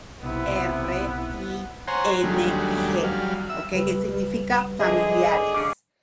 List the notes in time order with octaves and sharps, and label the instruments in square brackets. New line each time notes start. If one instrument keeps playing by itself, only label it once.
[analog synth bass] B1 [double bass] C3 E4 [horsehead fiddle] B3
[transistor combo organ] C5 C#5 F#5 G#5 A#5 C6
D#2 F#3 G3 A3 D4 G#4
F#3 G3 F5
E5 E6
[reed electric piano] C#2 G3 B4
[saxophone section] D3 G#4 [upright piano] D#5
[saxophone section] G2 C#3 D4 [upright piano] D6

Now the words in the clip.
¿ok? Que significa familiares